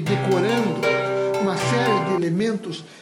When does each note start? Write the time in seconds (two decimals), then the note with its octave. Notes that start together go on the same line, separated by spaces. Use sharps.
0.06 C3 E3 G3
0.31 A4
0.49 A#4
0.57 A4
0.83 C3 E3 G3 A#4
1.34 A4
1.60 C3 E3 G3 G4
1.86 F4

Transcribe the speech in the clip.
decorando uma série de elementos